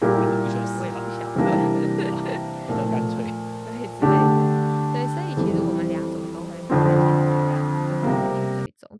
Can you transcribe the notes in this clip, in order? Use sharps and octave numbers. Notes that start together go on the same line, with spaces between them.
A#2 G3 A#3 E4 G4
C3 E3 G3 A#3 D4
A#2 F3 A3
D3 A3 D4 G4
F2 E3 G3 C4
F2 D3 F3 C4
C3 G3 A#3